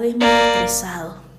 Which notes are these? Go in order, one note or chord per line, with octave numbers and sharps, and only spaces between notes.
A#3 D5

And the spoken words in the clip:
vez más estresado,